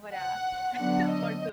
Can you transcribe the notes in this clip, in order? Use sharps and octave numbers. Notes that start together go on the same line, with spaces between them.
F#5
D3 F#3 B3 D4 F#5
D#5